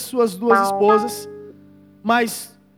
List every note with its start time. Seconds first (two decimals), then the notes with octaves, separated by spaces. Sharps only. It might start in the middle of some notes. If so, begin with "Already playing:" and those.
0.50 G3
0.89 G#4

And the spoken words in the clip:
suas duas esposas, mas